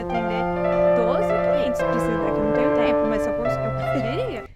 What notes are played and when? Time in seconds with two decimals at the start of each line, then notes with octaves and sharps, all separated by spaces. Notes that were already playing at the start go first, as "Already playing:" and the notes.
Already playing: F3
0.10 G5
0.14 F5
0.56 D5
0.64 E5
0.72 D5
0.98 D5
1.21 F5
1.30 E5
1.39 D5
1.79 E3 C5
2.21 D3
2.55 C5
2.63 D5
3.05 D5
3.45 C3 E5
3.82 F5
3.86 C3 E5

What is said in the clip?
atender 12 clientes. Precisa, é que eu não tenho tempo, mas eu, cons- eu conseguiria.